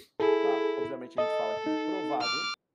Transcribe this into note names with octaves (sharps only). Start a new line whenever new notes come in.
E4 G#4 A4
A4 D#5
D#4
D6 F6